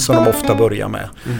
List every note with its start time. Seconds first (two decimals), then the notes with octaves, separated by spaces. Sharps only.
0.13 E4
0.23 A3
0.33 D4
0.44 C#4